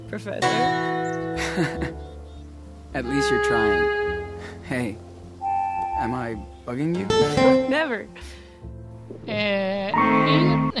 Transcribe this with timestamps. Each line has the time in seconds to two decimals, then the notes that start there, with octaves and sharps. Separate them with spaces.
0.42 E3 F#4
3.08 G#4
5.41 G5 A5
6.95 G#2
7.10 A4
7.22 D3
7.37 C4
9.94 D#3 A3 C4 A#5 C#6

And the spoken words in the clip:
Professor. At least you're trying. Hey, am I bugging you? Never. É, e a